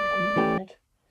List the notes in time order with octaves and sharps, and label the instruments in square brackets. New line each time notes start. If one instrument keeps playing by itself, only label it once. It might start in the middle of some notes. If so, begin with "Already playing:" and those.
Already playing: [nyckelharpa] D5
[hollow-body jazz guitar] E3 A3 C#4 G4